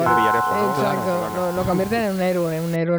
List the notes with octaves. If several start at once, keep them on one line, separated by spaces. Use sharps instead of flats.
F#5 G#5 A#5 C6 E6 F#6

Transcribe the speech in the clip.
de Villarejo, ¿no? Exacto, lo, lo, convierten en un héroe, un héroe